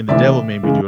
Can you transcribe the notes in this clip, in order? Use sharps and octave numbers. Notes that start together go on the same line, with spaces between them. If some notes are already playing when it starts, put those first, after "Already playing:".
D2 C3 E3 D5 E5
C#3 E3 G#3